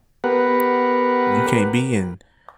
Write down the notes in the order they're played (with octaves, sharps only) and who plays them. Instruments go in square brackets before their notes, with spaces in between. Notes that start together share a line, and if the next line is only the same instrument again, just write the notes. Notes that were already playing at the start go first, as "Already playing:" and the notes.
[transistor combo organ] B3 G4 A#4 B4 F#5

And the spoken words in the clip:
you can't be in